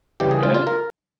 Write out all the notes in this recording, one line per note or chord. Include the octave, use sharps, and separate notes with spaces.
C#3 E3 G3 G4
G#4
F4
F4
A#4